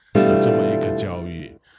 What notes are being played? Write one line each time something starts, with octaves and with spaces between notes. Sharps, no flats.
B2 E3 G3 A3 D4 F4